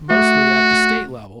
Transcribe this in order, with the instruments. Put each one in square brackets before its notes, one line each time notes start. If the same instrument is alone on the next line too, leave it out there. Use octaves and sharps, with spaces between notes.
[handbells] A3 [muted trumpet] F#4